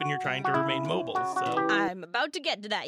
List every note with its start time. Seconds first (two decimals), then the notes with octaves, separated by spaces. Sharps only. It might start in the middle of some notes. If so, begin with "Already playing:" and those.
Already playing: F#4
0.24 G3
0.44 F#4
0.54 C#3 E4
0.85 F#2
1.15 C#3 F#4
1.36 F#4
1.46 E3
1.57 G4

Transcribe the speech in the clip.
and you're trying to remain mobile. So, I'm about to get to that.